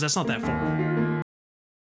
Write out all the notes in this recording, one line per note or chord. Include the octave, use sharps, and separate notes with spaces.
A#3
D#2
D#3
F4
A#3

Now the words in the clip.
That's not that far.